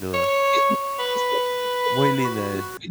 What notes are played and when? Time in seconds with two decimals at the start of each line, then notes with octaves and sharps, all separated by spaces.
0.14 C#5
0.99 B4
2.24 F#4